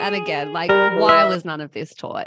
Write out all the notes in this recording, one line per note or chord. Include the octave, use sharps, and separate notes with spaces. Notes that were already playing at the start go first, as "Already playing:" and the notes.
Already playing: G#4
G3 A#4
E3
E5